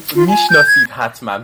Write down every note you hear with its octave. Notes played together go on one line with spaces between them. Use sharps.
F4
G#5
G6
G#6